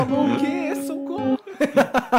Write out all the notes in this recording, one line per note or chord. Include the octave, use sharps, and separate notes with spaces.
C4
C#4
C4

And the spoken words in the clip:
falou o quê? Socorro!